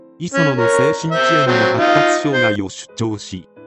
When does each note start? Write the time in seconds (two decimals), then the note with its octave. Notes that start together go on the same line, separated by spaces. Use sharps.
0.34 C#4
0.56 A#4 C#5
1.11 C5 E5
1.47 F#3 C4
1.77 D#4 F4
2.33 C5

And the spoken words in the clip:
磯野の精神遅延の発達障害を主張し